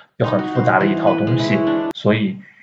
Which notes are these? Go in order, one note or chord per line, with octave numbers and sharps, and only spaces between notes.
D#4
F#4
C5
E3
B4
G#3
E4
C#5
D4